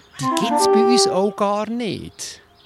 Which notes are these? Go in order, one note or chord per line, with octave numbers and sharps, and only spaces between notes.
C4
E4
A#3
D4
G4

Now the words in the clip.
die gibt es bei uns auch gar nicht.